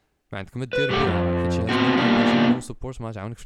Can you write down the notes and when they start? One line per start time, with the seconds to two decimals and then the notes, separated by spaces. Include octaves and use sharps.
0.73 B4
0.90 A2 G4 A4 E5 F#5
1.07 F2
1.69 B3 C4 F#4
1.98 A#3 B3 D4 D#4 F4 G4